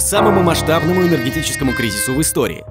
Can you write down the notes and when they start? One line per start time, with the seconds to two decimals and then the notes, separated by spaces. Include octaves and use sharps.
0.16 E2 G2 C#3 D#4 F4 G#4
0.98 E4
1.68 D#4 C5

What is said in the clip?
самому масштабному энергетическому кризису в истории.